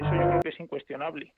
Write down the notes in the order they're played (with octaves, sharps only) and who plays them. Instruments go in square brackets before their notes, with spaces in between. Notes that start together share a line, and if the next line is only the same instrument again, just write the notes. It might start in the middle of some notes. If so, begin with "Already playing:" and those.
Already playing: [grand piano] G1 G2 D3
C4 F4